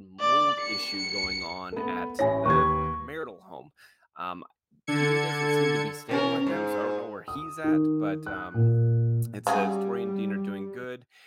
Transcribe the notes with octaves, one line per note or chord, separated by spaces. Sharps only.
D5
C#7
A3 B3
A1 E4 C#5 G#5 A#6
D#2 B4 C#6 G#6
D3 A4 G#6 C#7
B2 C#4 A#4
G#2
D#6
D#3
F#6
A#2
C#3 F#3 G3 G#4